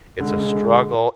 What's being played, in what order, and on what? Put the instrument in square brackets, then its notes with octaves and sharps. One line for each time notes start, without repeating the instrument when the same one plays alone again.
[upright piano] D3 [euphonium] G#3
[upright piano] C#3
D3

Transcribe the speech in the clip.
It's a struggle.